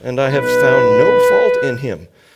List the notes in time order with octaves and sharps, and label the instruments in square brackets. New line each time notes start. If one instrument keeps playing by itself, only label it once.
[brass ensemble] B1 B2 B3 D#4 B4